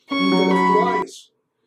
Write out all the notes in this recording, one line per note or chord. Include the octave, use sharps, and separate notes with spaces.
C#4 C#6
F#3
F#4 B5
F#3